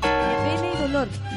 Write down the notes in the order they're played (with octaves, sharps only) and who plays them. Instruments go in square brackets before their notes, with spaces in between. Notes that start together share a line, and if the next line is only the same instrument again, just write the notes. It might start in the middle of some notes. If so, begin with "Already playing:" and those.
[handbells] D#4 A#4 C#5 F#5 A5 C#6